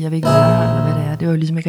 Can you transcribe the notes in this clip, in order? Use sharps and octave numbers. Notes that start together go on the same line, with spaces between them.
A#1 E4 G#4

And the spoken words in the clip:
at jeg vil ikke være her, eller hvad det er, det var jo ligesom ikke